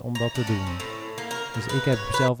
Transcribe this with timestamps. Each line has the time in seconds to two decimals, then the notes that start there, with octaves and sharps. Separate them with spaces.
0.15 A#5
0.35 D4
0.47 C#4
0.67 C4
0.80 A2
1.18 A#3
1.31 A#4
1.54 B2
1.69 B4
1.92 C#5
2.14 B4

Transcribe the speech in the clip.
om dat te doen. Dus ik heb zelf